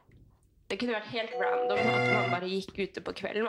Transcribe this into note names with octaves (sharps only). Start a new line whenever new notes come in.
B4 F#5
B2 F5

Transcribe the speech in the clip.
det kunne vært helt random at man bare gikk ute på kvelden.